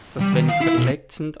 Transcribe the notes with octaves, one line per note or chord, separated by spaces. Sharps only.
G3
D#3
F5
E4
B2